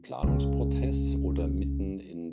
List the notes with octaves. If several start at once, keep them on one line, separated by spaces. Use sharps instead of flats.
C#2 C#3